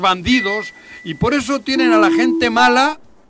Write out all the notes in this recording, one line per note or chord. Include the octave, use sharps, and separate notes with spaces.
B6
E4
A5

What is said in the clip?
bandidos, y por eso tienen a la gente mala